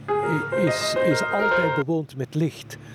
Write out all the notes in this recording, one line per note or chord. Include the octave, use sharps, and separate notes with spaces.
G#4
A#4
C5
D#5
D#5
C5
A#4
A#4
C5
A#4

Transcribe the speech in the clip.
is, is altijd bewoond met licht.